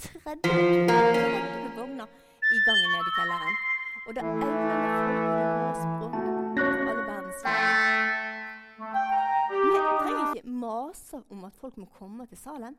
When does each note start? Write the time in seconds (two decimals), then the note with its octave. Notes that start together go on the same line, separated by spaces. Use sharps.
0.44 F3
0.88 A#3
1.14 C#4
2.42 A6
2.68 G7
2.85 C#6
3.00 E6
3.14 A#6
3.28 C6
3.46 C7
4.21 E3 A3
6.13 A3 F#4 A5
6.57 C#4 C#5 C#6 F#6 A#6
7.45 A3 G5 C6
8.79 A3
8.93 G5
9.11 A#5
9.50 G4
9.73 D#4
9.99 D4